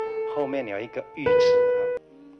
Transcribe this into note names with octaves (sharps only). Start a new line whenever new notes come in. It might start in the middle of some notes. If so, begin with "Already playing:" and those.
Already playing: A4
B4